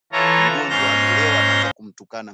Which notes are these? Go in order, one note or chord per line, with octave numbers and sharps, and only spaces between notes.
E3 F4 A4 C#5 A#5
G#2 C#4 F5 G6 A#6